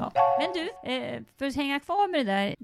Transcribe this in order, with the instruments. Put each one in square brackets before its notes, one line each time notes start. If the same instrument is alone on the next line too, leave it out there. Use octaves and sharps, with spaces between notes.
[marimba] C#5 F5 F#5 G#5 A5 C#6